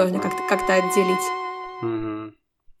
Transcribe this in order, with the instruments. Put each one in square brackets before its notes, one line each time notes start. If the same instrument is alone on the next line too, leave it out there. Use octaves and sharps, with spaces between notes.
[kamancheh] F#4 C6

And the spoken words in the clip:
сложно как-то, как-то отделить. Угу.